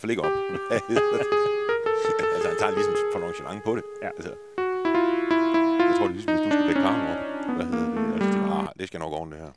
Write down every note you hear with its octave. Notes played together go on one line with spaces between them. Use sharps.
G4
G#4
G#4
A#4
A4
A4
A4
G#4
A4
G#4
G#4
F#4
E4
F4
E4
E4
F4
D#4
D4
C#4
B3
A#3
A3
G3